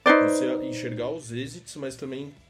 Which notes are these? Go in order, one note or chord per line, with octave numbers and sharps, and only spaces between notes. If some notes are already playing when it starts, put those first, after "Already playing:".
D#4 B4 C5 D5